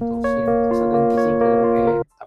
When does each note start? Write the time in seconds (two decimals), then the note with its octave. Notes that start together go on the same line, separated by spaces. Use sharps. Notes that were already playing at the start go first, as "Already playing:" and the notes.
0.01 A#3
0.24 C#5
0.47 A#3
0.71 F4
0.94 A#3
1.17 C#5
1.41 A#3
1.64 F4
1.87 A#4